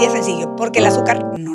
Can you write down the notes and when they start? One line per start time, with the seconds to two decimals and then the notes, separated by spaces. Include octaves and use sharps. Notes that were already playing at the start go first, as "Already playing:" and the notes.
Already playing: C3 G3 A#3
0.77 A2 G3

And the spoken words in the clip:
de sencillo, porque el azúcar no